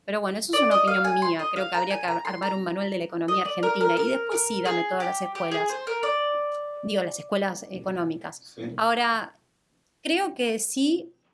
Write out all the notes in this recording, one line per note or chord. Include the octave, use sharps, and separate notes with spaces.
D5
D#5
F5
G#5
C6
D#5
F5
A#5
G#5
A#5
C6
A#5
D#5
D5
A#4
A#4
A#4
A#4
G#4
G4
G4
G#4
C5
A#4
D5